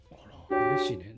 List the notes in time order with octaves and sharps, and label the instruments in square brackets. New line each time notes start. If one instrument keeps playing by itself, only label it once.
[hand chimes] D4 F#4 C#5 [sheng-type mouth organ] G4